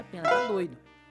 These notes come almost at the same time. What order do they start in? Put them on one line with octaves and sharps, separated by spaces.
E5 F5 B4